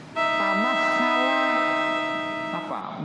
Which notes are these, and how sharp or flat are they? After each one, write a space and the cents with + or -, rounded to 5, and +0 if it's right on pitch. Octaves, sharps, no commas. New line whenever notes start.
D#4 +0 E5 +0